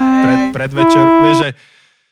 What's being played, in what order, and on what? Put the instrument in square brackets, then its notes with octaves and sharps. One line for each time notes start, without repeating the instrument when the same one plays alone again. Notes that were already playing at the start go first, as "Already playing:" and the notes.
Already playing: [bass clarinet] C4
E4